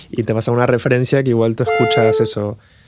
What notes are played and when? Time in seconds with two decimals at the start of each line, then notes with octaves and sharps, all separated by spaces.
1.66 A4 F5